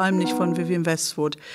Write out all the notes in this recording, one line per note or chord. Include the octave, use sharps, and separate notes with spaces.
D#4
B4
B3
B4